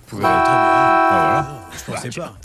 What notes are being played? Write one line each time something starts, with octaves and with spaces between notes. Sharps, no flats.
E4 F#4 G5 E6